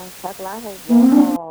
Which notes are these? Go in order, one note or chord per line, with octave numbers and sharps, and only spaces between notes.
A#3
C4
D4